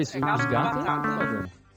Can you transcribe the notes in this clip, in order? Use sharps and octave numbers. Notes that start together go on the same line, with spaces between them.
D3
C#4
D3
D3
D3
A3
C#4